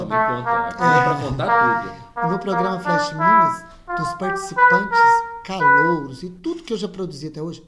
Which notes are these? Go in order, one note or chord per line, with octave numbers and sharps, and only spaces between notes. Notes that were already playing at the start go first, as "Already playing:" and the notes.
A3
A#3
B3
A#3
A#3
A#3
D4
E4
F4
G4
B4
A#4
B4